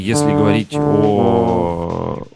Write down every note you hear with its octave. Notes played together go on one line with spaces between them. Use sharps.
D3
D3
A#2